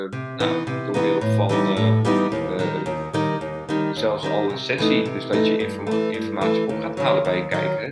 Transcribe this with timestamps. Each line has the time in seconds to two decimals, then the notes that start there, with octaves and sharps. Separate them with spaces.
0.13 C3
0.40 E3 B3 D#4
0.67 C3
0.94 E3 B3 D#4
1.21 A2
1.49 E3 G3 B3 D#4
1.77 A2
2.05 E3 G3 B3 D#4
2.32 D#2
2.59 D#3 G3 D#4
2.86 D#2
3.13 D#3 G3 D#4
3.41 D#2
3.69 D#3 G3 D#4
3.96 D#2
4.23 D#3 G3 D#4
4.50 C3
4.78 E3 A3 D#4
5.06 C3
5.33 E3 A3 D#4
5.60 G2
5.87 E3 A3
6.14 G2
6.41 E3 A3
6.69 D#2
6.97 D#3 F#3
7.25 D#2
7.51 D#3 F#3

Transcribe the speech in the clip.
nou, door middel van zelfs al een sessie. Dus dat je informatie op gaat halen bij je kijker. Hè?